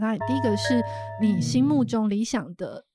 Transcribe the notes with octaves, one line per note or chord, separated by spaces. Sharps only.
G#2 E5 A#5 A6
D5 G#6 A#6
A#3 B6
B2 D#3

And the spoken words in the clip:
当然，第一个是你心目中理想的。